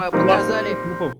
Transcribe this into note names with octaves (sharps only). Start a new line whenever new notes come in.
A#2 G3 C4 D#4